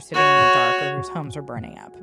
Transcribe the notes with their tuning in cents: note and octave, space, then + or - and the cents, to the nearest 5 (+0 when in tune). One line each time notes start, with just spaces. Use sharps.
F#4 +0 C#5 +5